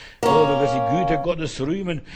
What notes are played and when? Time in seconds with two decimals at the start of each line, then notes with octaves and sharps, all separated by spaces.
0.23 A#3 C#4